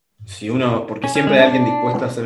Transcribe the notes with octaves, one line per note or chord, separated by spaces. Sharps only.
C#4
C#4
G#3
D4
D4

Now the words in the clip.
si uno, porque siempre hay alguien dispuesto a hacer